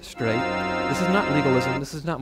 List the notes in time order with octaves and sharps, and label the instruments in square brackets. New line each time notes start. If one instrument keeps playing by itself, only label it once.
[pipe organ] F#2 C4 D#4 F4 F5 E6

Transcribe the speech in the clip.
straight, this is not legalism, this is not